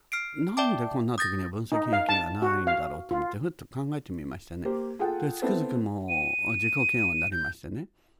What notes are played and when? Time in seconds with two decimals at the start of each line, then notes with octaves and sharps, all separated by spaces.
0.12 F6 C7 D7
0.57 D5 E5 G5 A5 D6
1.18 D#6 G6 A6 A#6
1.72 D#4
1.93 F5
2.09 A5
2.42 F#4
2.67 F5
3.11 F4
4.65 A#3 G4 C5
4.99 F4 G#4 A4 F#5 G5
5.42 B3 C4 E4 A4 C5
6.09 D#7
7.32 G6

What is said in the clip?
なんでこんな時に分析癖がないんだろうと思って、ふっと考えてみましたね。で、つくづくもう自己嫌悪になりましてね。